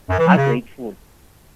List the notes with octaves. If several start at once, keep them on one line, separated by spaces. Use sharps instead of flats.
F#2
E3
F#3
C#3